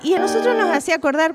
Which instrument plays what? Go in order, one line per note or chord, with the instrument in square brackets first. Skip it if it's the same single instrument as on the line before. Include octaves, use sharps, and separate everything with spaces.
[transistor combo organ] A#3 D#4 G4 D5 G5 G#5